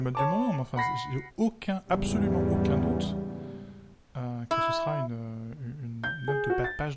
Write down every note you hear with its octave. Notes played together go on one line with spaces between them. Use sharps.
C#5 A5 D6
F#5 B5 A#6 C7
E2 G#2 C#3 G3
E4
G6
G#4
F#4
A6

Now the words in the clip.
mode du moment, mais enfin, j'ai aucun, absolument aucun doute euh, que ce sera une, euh, une note de bas de page